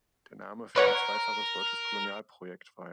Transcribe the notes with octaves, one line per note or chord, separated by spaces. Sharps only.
A#4 B4 C#5 F#5